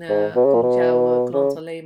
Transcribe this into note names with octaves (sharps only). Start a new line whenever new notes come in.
G#2
B2
C#3
A#2
B2
C#3